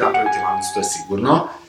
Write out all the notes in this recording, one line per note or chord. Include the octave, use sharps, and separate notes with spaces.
G4
F#5
G#5